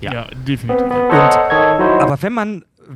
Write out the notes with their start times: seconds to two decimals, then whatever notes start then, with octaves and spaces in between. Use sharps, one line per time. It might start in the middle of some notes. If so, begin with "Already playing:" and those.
0.69 B3 C4
0.91 B3
1.10 A4 C5 C#5 D#5 F#5 A#5
1.50 D#3 A4 C#5 D#5 G#6
1.79 F#3 D#4 E4 F#4 C5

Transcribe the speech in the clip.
ja, definitiv. Ja. Und aber wenn man,